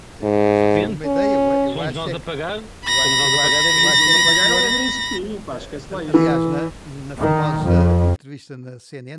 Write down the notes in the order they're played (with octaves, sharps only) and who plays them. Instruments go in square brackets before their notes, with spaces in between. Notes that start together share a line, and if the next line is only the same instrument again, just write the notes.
[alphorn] G#2
C#4
[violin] B5 A#6
[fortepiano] E3
[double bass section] D#3
F2